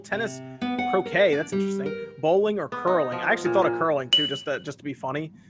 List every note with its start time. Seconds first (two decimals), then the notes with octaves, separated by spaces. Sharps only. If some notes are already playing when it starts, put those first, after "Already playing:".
0.12 C3
0.61 B3
0.78 F#5
1.06 A#4
1.33 D4
1.52 G3
1.86 A#4
2.72 B3
2.87 D#4
3.12 F3
3.45 A#2
3.62 A#2
4.13 F#7